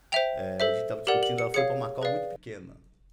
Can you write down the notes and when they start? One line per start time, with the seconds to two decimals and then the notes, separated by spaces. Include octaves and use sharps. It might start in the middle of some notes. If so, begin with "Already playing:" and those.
0.12 C5 E5 G5 F7
0.60 A4 C5 E5
1.07 G4 A#4 D5 F#5 F#7
1.23 F#7
1.38 C#7
1.54 G#4 C#5 F5 C#7
2.02 G#4 B4 D5 F5